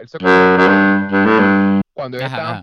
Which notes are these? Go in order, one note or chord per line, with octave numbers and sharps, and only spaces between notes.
F#2
F#2
G2
G2
A2
G2